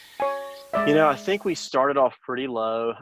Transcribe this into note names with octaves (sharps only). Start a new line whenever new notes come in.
C#5 G#5
G#3 D5 E5